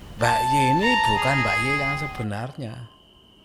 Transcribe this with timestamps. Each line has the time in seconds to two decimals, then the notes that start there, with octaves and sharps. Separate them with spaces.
0.20 A5
0.79 A5 A#5
1.16 G#4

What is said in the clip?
Mbak Y ini bukan Mbak Y yang sebenarnya.